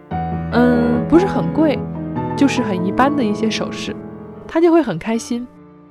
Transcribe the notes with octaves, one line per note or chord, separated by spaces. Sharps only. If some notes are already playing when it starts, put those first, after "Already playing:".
E2 F#5
E2
D#3 E5
C#5
G#3 C#5
B4
E2 C#5
B3 G#5
C#3
G#3
E2
D#4
B2 A5
A5
A3
G#5
A2 B5
D#4
E3 C#6
G#3